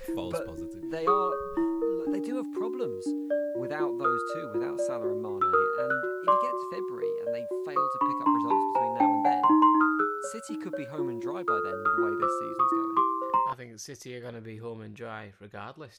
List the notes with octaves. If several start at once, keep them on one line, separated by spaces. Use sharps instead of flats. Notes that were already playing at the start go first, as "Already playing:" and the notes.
Already playing: C5
E4
C#5
E4
E4
G#4 C#6 D#6
C#5
E4
A#4
D4
D4
F#4
A#4
D4
D5
F4
F4
A#4 D#6 F6
D5
F4
D5
F#4
F#4
E6
A#4 D#6 F6
D5
E6 F#6
F#4
D5 C6 D6
F#4
F#4
A#4
D5
F#4
C5 C#6 D#6
D4 B5 C#6
D4 A#5 C6
G4 A5 B5
C5 G#5 A#5
D4 G5 A5
C#5 F#5 G#5
A#5 C6
D#4
A#5 C6
D#4
D#6 F6
G#4 E6 F#6
C#5
D#4
C#5
F4
F4
A4 D#6 F6
C#5
D#6 F6
F4
C5 D6 E6
E4
C#6 D#6
E4
G4 C6 D6
C5
A#5 C6